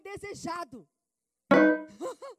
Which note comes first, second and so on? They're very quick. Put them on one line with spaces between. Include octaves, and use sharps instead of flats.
C#4 B4 D#4